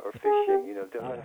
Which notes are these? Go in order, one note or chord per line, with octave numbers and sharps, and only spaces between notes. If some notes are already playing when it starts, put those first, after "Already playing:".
G#4
G4